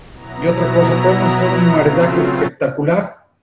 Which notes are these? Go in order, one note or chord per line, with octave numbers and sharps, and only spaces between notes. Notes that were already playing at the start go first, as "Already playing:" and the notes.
B2 F#3 B3 E4 A#5
C#3 F#3 A3 C4 F4